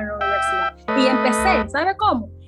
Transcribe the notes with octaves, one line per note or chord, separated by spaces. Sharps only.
E5 G5
A3 B4 D#5